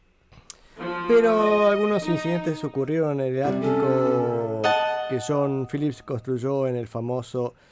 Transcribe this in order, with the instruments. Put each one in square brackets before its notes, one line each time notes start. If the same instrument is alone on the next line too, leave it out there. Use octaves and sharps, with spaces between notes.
[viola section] F3
D#5
D#4
[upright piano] C3 [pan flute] G3
[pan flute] C#4 [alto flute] A4
[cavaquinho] D#5 F#5 A5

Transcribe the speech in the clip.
Pero algunos incidentes ocurrieron en el ático que John Phillips construyó en el famoso